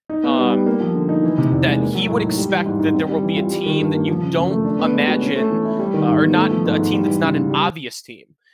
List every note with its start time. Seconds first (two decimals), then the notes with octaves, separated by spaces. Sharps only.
0.10 D#4
0.24 B3
0.38 G3
0.52 G4
0.66 A#3
0.80 F3
0.95 D3
1.09 D#4
1.23 E3
1.38 C3
1.52 E2
1.66 G#3
1.80 A#3
1.95 F#3
2.09 A2
2.23 D#4
2.38 G3
2.52 E3
2.66 G#2
2.79 G#2
2.94 C4
3.09 G3
3.23 E3
3.37 F4
3.51 G3
3.66 D#3
3.80 G2
3.94 A#3
4.08 F3
4.22 C#3
4.36 F#2
4.51 A3
4.64 D4
4.79 B3
4.94 G#3
5.08 F#4
5.21 C#4
5.36 A3
5.50 E3
5.65 E4
5.79 G3
5.94 D#3
6.08 G#2
6.22 B3
6.36 A3
6.51 F3
6.65 G#2
6.79 G#2
6.93 G3
7.06 E3
7.21 C#3
7.36 C#3
7.50 G3